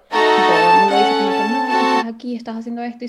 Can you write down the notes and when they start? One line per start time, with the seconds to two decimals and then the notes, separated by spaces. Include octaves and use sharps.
0.12 A3 D#4 F#4 A4 A#5
0.51 A5
0.90 C#4 A4 F#5
1.30 A5
1.69 C4 F#4 A4 A5